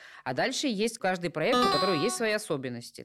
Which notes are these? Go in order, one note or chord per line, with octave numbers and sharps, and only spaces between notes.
B3
G4
F#4